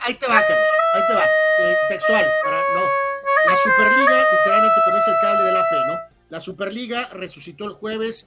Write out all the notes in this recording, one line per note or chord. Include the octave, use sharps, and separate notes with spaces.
C#5
D#5
D#5
E5
D#5
D#5
C#5
C#5
D#5
C#5
C5
C#5
D#5
E5
E5